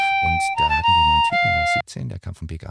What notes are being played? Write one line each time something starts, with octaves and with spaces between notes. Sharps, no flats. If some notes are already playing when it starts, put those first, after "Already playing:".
Already playing: G5
A#5
A5
A#5
F5